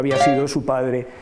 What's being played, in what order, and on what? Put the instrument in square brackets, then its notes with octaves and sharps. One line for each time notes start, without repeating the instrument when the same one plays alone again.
[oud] G4
C#5
F5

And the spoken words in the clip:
había sido su padre